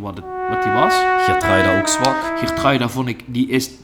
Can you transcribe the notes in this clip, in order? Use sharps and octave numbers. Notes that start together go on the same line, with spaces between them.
F#4
E4
D#4
E4